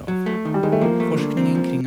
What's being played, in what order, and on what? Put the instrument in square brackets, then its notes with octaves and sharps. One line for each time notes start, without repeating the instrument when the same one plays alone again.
[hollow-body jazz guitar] F#3
A3
D#3
[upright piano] G3
[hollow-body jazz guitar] D#3 [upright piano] G#3
[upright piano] A3
[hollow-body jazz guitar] F3 [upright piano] A#3
[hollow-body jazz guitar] A3
D3
C4
F3